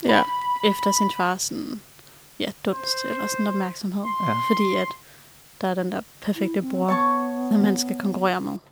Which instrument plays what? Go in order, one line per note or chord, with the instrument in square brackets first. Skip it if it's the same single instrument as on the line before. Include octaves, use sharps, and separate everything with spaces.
[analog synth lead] B5
[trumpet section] C5
C6
[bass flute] E4
C4
[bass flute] B3 [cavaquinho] C#5 A5 C#6